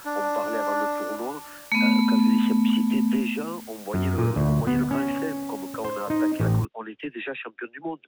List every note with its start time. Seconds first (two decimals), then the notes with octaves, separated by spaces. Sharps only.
0.05 D4
1.72 A3 B3
3.94 F#2
4.18 A#2
4.36 D2
4.67 B3
4.91 C#4
5.85 C5
6.10 D#4
6.40 A1